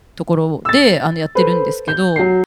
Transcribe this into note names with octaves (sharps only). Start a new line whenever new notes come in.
E6 A6
A4 B4 C5
G6
F#3 C7